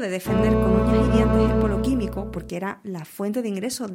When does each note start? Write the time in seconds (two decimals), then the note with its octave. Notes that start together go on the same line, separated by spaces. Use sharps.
0.25 B1 A3